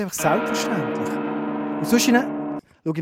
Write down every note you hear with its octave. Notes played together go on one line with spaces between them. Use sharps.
D2 D#3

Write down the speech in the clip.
einfach selbstverständlich. Und sonst schaue ich